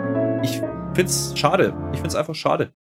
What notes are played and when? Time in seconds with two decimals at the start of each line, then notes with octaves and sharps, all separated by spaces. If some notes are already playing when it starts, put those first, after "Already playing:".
Already playing: A#2 F#3 A3 C4 C#4 C#5
0.15 E4 E5
0.38 E4 E5
0.63 C#2 C#3 F3 D#4 D#5
1.60 F2 D3 F3 A3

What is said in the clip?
Ich finde es schade. Ich finde es einfach schade.